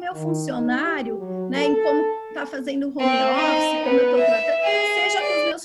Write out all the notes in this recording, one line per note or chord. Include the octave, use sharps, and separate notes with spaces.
D#3
D#4
G4
F#3
A4
C4
D#4
B3
E5
G#4
D5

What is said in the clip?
meu funcionário, né? Em como está fazendo home office, como eu estou tratando, seja com os meus